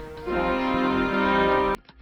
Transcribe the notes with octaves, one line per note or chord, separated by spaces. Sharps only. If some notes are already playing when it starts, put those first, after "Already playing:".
Already playing: D#3
G3 C4 D#4 F4
G3 C4 D#4